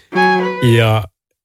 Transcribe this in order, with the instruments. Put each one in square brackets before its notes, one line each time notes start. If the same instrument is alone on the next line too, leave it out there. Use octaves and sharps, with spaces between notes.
[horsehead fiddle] F#3 G#5
B4